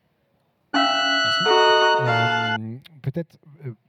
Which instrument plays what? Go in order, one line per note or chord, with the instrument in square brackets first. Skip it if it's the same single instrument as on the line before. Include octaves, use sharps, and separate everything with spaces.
[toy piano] C#4 F5 [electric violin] E5 [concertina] F#6
[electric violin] F#4 [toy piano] A4 [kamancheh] D#5 A#5
[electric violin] F5 [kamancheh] A5 F#6